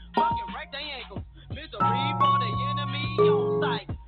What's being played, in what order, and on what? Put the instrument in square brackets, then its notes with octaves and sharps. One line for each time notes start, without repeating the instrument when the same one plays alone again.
[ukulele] A#5
[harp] A#2 F#3 [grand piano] G#5 A#5 E6
[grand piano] C#6 F#7
[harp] E3 A#3 C#4 [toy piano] G#4